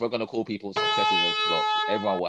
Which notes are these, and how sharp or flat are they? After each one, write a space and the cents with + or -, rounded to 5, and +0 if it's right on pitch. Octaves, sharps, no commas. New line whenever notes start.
A4 -45